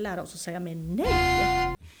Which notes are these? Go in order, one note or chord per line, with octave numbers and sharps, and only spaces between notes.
F1 D#2 F4 F#5 C6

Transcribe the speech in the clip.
lära oss att säga mer nej.